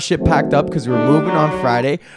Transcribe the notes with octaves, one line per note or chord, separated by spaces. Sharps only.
D#3 F#3 A3 C4
D3 A3 D4 D#4 G4
F#3